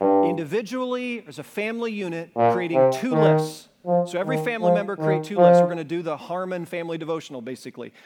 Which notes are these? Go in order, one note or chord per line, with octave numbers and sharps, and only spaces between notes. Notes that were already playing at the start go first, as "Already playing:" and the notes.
Already playing: G2
A#2
C3
D#3
F3
D#3
F3
D#3
F3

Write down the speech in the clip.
individually, as a family unit, creating two lists. So every family member create two lists. We're going to do the Harmon family devotional basically.